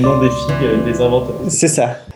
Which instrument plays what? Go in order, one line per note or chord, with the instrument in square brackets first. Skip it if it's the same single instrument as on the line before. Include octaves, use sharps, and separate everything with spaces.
[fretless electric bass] C#2 B2 [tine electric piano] D5 C6
[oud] E3